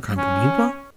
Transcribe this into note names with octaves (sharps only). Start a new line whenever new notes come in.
C#4